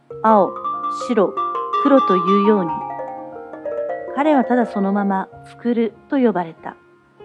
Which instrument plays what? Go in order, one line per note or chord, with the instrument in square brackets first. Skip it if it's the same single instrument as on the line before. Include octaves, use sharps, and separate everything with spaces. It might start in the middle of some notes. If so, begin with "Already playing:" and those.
[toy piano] A#4
C5 D6
C6
F4
D#6
D4 D6
D4 D6
C5 D#6
G4
F4 D6
A#4 C6
G#4 D6
D#6
D#4
D6
G#4 D6
C6
D#4 D6
D4 A#5
G#5
C5
A#5
F4 G#5
F5
C5 D#5
G5
D#4
A#4
D#4 D#5
D5
A#4
D5
C5 F5
F4
F4 G5
F5
C5 D#5
D5
A#4 D#5
F5
G4
G5
D4 G5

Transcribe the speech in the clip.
青、白、黒というように。彼はただそのまま作ると呼ばれた。